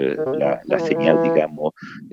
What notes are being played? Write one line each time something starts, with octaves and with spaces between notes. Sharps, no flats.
D#3
C3
D#3
E3
F#3
E3
D#3
E3